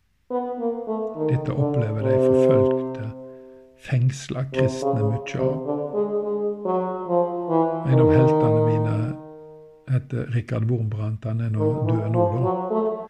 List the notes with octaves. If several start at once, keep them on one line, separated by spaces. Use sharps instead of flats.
B3
A#3
A3
D#3
D3
C3
C3
C#3
C3
D3
G#3
G#3
F#3
F3
E3
D#3
D#3
E3
F3
F#3
A3